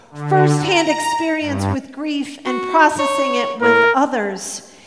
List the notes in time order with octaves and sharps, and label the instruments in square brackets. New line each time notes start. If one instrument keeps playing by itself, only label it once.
[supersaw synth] D3
A#5
G2
[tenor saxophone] F#4
C#5
[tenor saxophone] A2 [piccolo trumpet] A#4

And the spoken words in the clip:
firsthand experience with grief and processing it with others.